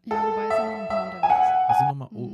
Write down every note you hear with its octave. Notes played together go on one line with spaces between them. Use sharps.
A4
E5
E5
G#5
F#5
G#5